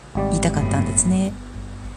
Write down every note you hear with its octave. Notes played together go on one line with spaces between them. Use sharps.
G#1 G3 D5
F#2 A2